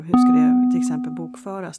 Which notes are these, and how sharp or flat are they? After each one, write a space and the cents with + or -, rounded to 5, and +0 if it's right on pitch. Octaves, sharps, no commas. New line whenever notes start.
B3 +20